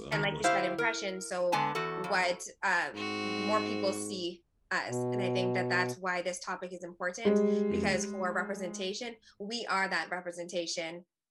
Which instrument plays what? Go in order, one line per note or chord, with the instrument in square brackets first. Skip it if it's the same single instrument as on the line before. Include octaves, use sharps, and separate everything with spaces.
[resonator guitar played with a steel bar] D#3
E4 G4 C5 F5
A#4
D3 G#3 B3 D4 G#5 A5
E2 F#4 A4
F2
[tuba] G#2 [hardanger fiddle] C4 F#4
[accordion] B2
[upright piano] G3 G#3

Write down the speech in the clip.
Uh, and like you said, impression. So what uh, more people see us, and I think that that's why this topic is important Mm-hmm. because for representation, we are that representation